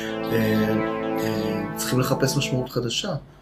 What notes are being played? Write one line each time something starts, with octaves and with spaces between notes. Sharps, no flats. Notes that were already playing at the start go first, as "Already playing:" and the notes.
Already playing: A2 E3
C4
C4
E4
E4
E3
E3
E3
A3
A3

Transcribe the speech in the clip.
uh, uh, צריכים לחפש משמעות חדשה,